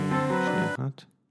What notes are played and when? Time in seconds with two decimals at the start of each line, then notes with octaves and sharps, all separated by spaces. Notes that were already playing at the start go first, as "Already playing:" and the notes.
Already playing: D3
0.11 C4 A4
0.30 F#3 B4
0.47 D4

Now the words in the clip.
שנייה אחת.